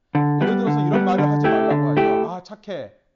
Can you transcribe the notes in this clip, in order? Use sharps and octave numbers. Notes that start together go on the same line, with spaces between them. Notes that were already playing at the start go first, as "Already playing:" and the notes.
D3
G3 B3
D3
G3 B3
D3
A3 E4 G4
D3
A3 E4 G4